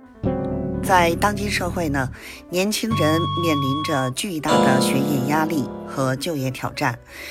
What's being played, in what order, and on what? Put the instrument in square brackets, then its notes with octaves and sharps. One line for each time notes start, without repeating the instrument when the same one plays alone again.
[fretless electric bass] D1 C#2 F#3 C4
[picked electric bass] G2 D3 [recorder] C#6
[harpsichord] G#2 F3 A#3 B3 D4 E4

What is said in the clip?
在当今社会呢，年轻人面临着巨大的学业压力和就业挑战。